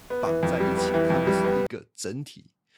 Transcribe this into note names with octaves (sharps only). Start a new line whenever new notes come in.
B3
E3
F2
G3
B3
E3
F2
G3
B3